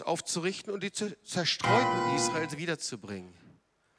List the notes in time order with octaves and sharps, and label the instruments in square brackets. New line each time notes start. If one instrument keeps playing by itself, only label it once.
[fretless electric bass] E1 [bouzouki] A#2 [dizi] B4 [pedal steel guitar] G5 B5 C6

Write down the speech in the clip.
aufzurichten und die zerstreuten Israels wiederzubringen.